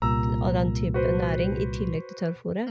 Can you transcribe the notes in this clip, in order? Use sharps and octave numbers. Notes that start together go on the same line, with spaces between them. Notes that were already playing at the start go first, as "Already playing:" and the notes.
C2 A#2 A#5 E6
F#4 B4 C5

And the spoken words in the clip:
av den type næring i tillegg til tørrfòret.